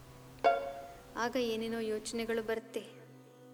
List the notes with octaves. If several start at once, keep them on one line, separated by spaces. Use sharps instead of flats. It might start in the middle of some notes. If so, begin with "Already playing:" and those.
C#5 F5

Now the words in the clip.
ಆಗ ಏನೇನೋ ಯೋಚನೆಗಳು ಬರುತ್ತೆ.